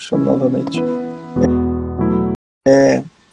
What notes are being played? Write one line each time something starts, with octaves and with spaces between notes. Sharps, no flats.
E3 G#3 C#4 E4
E3 B3 E4 B4
E2 B2 G#3 B3 F#4
B2 F#3 A3 E4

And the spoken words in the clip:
chamo novamente. É,